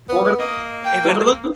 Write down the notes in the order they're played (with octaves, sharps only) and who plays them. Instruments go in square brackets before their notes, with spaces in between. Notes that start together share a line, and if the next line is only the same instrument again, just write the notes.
[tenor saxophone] B3
B3
[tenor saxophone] A#3 [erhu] D#5
[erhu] G5